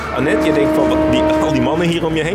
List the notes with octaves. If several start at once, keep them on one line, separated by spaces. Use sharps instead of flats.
F2 D#3 F#3 A3 D#4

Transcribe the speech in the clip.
Annette, jij denkt van die, al die mannen hier om je heen.